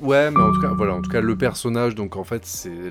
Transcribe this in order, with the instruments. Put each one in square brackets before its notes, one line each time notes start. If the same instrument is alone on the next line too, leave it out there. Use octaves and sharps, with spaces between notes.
[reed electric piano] D#2 F#3 D6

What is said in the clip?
Ouais, mais en tout cas, voilà, en tout cas, le personnage, donc en fait, c'est